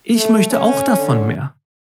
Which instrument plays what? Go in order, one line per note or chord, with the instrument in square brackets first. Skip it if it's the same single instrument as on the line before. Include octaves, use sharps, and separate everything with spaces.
[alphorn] A3
C#4
D3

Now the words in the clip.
Ich möchte auch davon mehr.